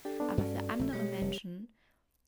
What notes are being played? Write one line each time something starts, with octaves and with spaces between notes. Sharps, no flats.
D4 G4 A4
B3 D4
G2 C#4 F#4 A4 D5
A#1 A3
B2 G3 G#3 G4 C#5
F1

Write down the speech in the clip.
aber für andere Menschen